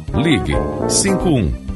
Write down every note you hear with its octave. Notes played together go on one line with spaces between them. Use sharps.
G3 A#3
F#4
D2 G#2 C5 G#5
A#1 A3 A4
B2 C4 D#4 G4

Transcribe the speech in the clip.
Ligue 51